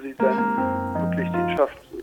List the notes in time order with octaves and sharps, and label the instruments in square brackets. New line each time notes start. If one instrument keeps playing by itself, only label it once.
[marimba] G#3 [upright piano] A#3
[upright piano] A#3
[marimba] F#2 [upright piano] C4
[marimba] F3 [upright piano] D#4
[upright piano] F4